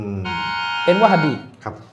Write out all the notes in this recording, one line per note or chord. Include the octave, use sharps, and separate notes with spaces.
F#5 G#5 A#5 C6 F6 F#6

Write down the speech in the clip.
มเป็นวะฮาบีครับ